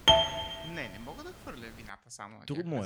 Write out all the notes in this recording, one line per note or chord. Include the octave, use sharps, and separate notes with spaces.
E5 A5 G7